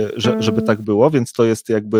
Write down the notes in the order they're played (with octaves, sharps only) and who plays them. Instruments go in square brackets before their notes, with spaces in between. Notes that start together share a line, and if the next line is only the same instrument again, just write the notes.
[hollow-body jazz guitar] A3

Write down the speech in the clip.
że, żeby tak było, więc to jest jakby